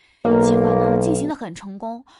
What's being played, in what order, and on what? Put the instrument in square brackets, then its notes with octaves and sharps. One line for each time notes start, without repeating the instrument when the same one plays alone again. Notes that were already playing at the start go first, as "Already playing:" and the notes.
[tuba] B1 [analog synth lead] A#3